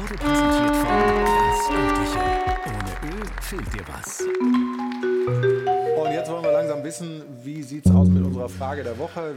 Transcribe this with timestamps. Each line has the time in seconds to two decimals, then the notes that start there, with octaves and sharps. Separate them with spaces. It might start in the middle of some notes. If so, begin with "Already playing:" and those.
0.22 D4
0.86 G#3 F#4
1.23 A#5
1.67 D4 G4
2.12 F#4
4.20 F#4
4.40 B3
4.54 C6
4.79 G#5
5.03 F#4
5.27 B2
5.43 G4
5.67 F#5
5.86 A#4
6.05 F5
6.17 D#5
6.44 D5
7.86 F#2